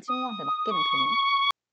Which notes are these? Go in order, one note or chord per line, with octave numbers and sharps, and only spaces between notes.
D#6
C#6